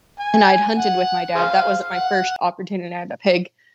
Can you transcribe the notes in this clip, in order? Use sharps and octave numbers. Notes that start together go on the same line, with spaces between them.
G#5
F#5
G#4 C5 F5
F#5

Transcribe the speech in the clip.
And I'd hunted with my dad. That wasn't my first opportunity to at a pig.